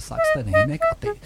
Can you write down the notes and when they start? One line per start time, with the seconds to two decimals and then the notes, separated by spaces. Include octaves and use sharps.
0.17 E5
0.24 D#5
0.53 D#5
0.81 E5
1.04 G#4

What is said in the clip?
Sax, ten Hinek a ty.